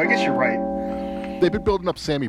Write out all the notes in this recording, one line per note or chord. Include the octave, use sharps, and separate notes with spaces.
G3 A#3 C#4 E4 C#5 G5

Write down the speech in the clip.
I guess you're right. they've been building up Sammy